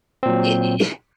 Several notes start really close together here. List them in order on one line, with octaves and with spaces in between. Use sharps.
C4 A#2 F#3